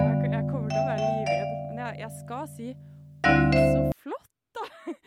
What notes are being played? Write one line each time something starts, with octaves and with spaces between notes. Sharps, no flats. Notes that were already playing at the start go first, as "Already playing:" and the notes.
Already playing: F2 D3 G3 B3 D5 F5
E5 G5
E5 G5
D5 F5
D2 D3 G3 C4 E4 D5 F5
C5 E5